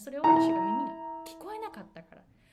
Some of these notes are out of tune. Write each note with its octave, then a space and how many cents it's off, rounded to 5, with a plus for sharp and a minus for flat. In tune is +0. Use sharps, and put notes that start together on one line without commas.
E4 -15 A#5 +0